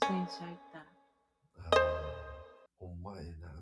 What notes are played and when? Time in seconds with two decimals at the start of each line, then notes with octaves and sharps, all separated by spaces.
0.02 C#4
1.72 C5 D#5